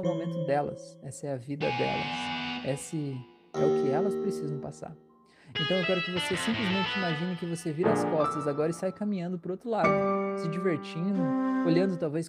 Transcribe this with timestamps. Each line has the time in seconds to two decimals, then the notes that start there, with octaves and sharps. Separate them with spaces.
0.03 E3 C5 C#5
1.62 B3 G#5
3.55 D#2 D#3
5.56 G#4
5.84 E5
6.17 D4
6.33 F2
6.53 A2
6.70 A4
6.85 B3
7.83 A#2 D3 F3 G#3
8.20 D6 E6
9.83 G3 D6 C#7
11.15 C4